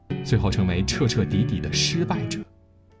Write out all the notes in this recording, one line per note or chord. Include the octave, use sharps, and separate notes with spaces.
C#3 F#3
C2
A#2 F#3
C2
A#2 F#3
D2
D3 F#3
D2
D3 F#3
A2
E3 G#3